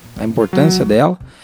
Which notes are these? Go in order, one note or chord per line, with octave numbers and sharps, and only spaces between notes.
F#3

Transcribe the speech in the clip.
a importância dela.